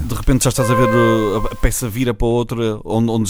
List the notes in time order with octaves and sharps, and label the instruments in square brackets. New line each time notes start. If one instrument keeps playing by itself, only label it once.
[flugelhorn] C5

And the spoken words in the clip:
de repente já estás a ver uh, a a peça vira para outra, onde, onde